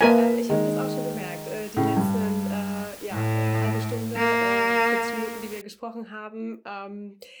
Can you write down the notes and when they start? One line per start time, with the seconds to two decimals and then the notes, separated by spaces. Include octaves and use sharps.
0.01 A#3 A#4 B4 E5 G#5 A5
0.49 D#3 G#3
1.77 A2 C#3
1.97 G2
3.12 A2
4.16 A#3